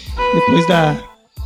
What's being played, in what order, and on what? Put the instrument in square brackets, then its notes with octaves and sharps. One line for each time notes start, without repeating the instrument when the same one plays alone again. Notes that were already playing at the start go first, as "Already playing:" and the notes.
[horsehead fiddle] B4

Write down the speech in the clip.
Depois da,